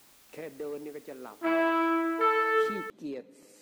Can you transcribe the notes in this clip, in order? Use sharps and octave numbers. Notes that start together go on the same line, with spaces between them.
E4
A4